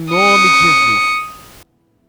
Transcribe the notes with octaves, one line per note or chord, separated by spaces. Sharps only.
D#6 C#7